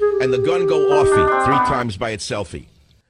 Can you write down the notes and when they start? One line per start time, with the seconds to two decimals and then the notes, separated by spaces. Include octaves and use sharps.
0.01 G#4
0.12 G4
0.91 D#4
1.12 D4
1.27 C4 D4
1.52 B3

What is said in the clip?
and the gun go offy three times by itselfy.